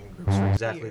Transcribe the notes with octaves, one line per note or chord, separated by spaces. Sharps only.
G2